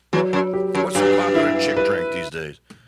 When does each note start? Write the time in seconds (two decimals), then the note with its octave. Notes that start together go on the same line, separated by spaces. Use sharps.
0.13 E2 F#3
0.33 F#2
0.53 G4
0.75 F#2
0.95 G2 G4
1.35 E4
1.77 B4